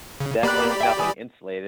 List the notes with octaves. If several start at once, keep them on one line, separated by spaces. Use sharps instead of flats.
C#3
A#3 B3 G4 D5 B5 F#6
E5 G5
E3 G#5 D#6